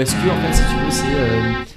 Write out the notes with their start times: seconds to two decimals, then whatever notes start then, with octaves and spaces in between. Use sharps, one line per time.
0.08 E2 G#2 C#3 G#3
0.46 A#3 C4 F#4 G#5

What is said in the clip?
est-ce que en fait, si tu veux, c'est euh,